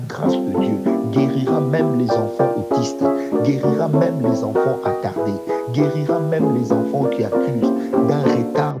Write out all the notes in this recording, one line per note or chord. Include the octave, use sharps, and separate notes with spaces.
G3 C4 F4 A4
G3 C4 F4 A4
A#3 C#4 E4 G4
A#3 C#4 E4 G4
B3 E4 G4
B3 E4 G4
F4 A#4 D5 G5
F4 A#4 D5 G5
C#4 F4 G#4 C#5 E5
C#4 F4 G#4 C#5 E5
A3 D4 F#4 A#4 D5
A3 D4 F#4 A#4 D5
C4 E4 A4 C#5
C4 E4 A4 C#5
F#4 A#4 D#5 G5
F#4 A#4 D#5 G5
E4 G#4 B4
E4 G#4 B4
E4 G4 B4
E4 G4 B4
A3 C#4 F4 G#4 B4
A3 C#4 F4 G#4 B4
C4 F4 A#4 D5
C4 F4 A#4 D5
A#3 C#4 E4 G4 C5
A#3 C#4 E4 G4 C5
A#3 D4 F#4 A4 C5
A4 C5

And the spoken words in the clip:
grâce de Dieu guérira même les enfants autistes, guérira même les enfants attardés, guérira même les enfants qui accusent d'un retard